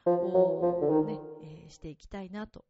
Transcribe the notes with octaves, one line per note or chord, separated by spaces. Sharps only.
F3
F#3
F3
D3
D#3